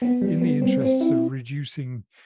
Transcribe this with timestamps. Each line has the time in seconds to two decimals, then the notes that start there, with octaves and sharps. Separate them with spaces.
0.02 B3
0.22 G3
0.41 B3
0.62 C4
0.81 C4
1.01 E4